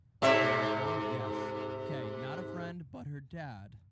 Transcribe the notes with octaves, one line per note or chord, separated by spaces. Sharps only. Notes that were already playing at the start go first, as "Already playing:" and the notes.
G#2 C3 E5